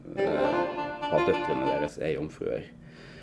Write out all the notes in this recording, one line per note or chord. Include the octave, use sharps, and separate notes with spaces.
G3
A3
C4
D4
F4
D4
D4
F4
D4
D4
D4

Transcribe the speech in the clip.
eh, på at døtrene deres er jomfruer.